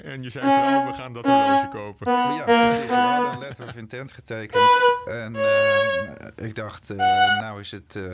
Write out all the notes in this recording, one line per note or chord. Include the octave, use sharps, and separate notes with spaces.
C#4
C#4
B3
A#3
B3
B4
C#5
F#5